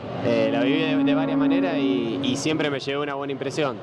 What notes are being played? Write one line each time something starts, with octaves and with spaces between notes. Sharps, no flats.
D3 A#3 C#4